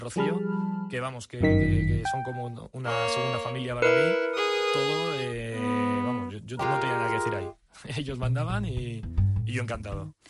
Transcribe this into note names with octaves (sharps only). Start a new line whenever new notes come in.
F3 G3 G#4 A5 B5 F6
G1 F#2 D#3 B6
G5
A#3 C#5
E4 A#4 B4 C#7
G#4 D#6
B3
G#3 F4 G4 A#4
B3
B2
A1
C#3
E2
G2
A2
E2
D#3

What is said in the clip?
Rocío, que vamos, que, que, que son como una segunda familia para mí, todo, eh, vamos, yo, yo no tenía nada que decir ahí. Ellos mandaban y, y yo encantado.